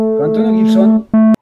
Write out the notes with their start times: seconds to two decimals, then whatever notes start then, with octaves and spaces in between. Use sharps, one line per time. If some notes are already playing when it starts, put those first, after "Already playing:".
Already playing: A3
1.14 A3